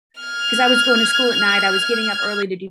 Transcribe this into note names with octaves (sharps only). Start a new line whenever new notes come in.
F6 G#6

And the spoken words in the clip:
Because I was going to school at night, I was getting up early to do